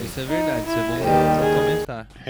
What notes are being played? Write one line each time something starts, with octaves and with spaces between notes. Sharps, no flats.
D#4
E4
D#2 D#3 G3 G4
G#4